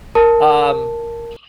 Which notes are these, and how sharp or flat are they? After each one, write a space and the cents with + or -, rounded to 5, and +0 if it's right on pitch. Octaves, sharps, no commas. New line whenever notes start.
A#4 +0 A5 +0